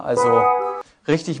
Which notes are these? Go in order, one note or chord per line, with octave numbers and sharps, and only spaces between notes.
B4 F#5 G#5 D#6
G4 E6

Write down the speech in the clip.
also richtig